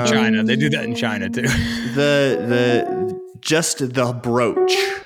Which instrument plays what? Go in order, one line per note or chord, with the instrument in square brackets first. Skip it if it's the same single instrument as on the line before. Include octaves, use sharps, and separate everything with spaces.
[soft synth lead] A3
A#3
B3
C4
F4
F#4
F#4
G4